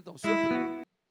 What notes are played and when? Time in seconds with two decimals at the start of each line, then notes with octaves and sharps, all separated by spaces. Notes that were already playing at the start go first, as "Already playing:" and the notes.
0.24 G#3 E4
0.51 B3 F#4